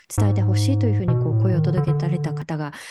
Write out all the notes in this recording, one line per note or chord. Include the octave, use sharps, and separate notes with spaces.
G#2
B2
A2
D#3
D3
D3
D3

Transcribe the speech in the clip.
伝えてほしいというふうにこう声を届けられた方が